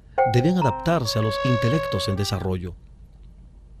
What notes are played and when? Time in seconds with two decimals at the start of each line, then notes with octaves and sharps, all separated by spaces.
0.18 C5 F#5 G5
0.62 C4 A#5
1.05 C#5
2.16 G4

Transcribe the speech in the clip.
debían adaptarse a los intelectos en desarrollo.